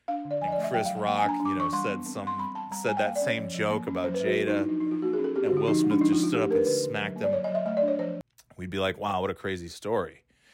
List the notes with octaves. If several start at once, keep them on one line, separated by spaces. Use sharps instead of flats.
D4 F5
D3
D5
F3 G#5
D#5
D5
A3
E5
F#3 G5
F5
F#3
F#5
A#3 G5
G#5
D4 A#5
D4
D6
E3 C#6
G3 C6
B3
C4
G3 C6
C4 B5
G3 A5
G3 A#5
G3 G#5
G5
A#3 F5
D5
C#4
C#5
F3
F3
A#3
C#4
F#3 C5
B4
F#3 F#4
A#3
D#4
D4
E4
F3 D#4
D#4
F3
F4
A#3 F#4
G#4
C#4
A4
C4 G4
F#4
D3
F4
F3 D#4
G#3 D#4
D4
F3 D#4
F4
F3
F4
A3 G4
D4 A#4
B4
D3 B4
D3
F#3
A#3
D5
F#3 C#5
D#5
F#3
E5
A3 D#5
D5
D4
C#5
F3 C5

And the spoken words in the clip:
and Chris Rock, you know, said some said that same joke about Jada and Will Smith just stood up and smacked him, we'd be like, wow, what a crazy story